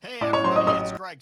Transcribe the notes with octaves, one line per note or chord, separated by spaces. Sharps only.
A2 D5 D6
C#5 C#6
F#3 C5 C6
D#5 D#6
A1 D#5 D#6